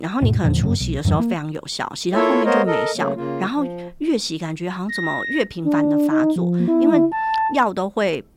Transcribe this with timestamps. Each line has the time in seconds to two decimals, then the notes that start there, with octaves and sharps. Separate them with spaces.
0.21 D#2 G#2 B2
0.44 E2 A#2 D3 F3
0.63 G1 F#2 C#3
0.80 B1
1.05 E2 G2 D#3 F#3
1.20 A#3
2.14 A#3 E4 F4 A4 C#5 E5
2.45 A#3 B3 A#4 C5 C#5 D#5
2.67 A4 A#4 D#5
2.95 C#3 F#3 A3 A#3
3.16 C#3 A#3 F4
3.55 F3
4.89 A#6
5.65 D4
6.11 D#4
6.36 F3
6.68 E4
7.12 A5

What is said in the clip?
然后你可能初洗的时候非常有效，洗到后面就没效。然后越洗感觉好像怎么越频繁的发作，因为药都会。